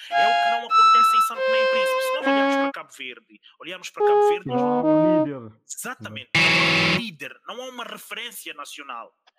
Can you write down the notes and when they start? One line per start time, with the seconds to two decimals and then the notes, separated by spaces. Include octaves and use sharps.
0.12 F5 G#5
0.71 E6
1.38 C5
2.23 C#4
4.00 G#4
4.50 B3
4.83 D#4
6.35 E3 F#3